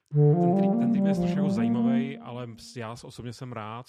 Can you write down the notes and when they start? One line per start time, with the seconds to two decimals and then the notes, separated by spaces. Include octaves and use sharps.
0.13 D3
0.33 F3
0.53 G3
0.73 A#3
0.94 G3
1.15 F3
1.36 G3
1.57 A#3
1.77 A#3